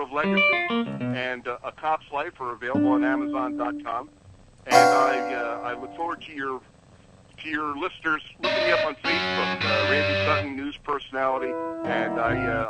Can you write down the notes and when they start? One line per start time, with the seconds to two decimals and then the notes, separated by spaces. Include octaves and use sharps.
0.24 G3
0.37 D5
0.53 F4
0.70 A#3
0.86 C#2
1.01 B2
2.74 D4
4.71 D4 F#4 B4 C#5 F5 G5
8.44 D4 D#4
9.05 F#3 C#4
9.61 G2 G3
11.29 E4 B4
11.84 D#3 G3 A#3 B3
12.26 G#1 C3 C4 F5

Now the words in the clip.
of Legacy and uh, A Cop's Life, are available on Amazon.com. And I uh, I look forward to your to your listeners looking me up on Facebook, uh, Randy Sutton, news personality, and I uh,